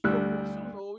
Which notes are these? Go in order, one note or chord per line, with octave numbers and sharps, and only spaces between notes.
D2 G3 E6 F#6